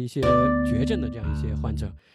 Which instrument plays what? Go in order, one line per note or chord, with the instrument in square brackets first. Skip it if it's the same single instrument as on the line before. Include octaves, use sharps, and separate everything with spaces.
[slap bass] D2 B3 [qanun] D5
[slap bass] D2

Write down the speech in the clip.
一些绝症的这样一些患者，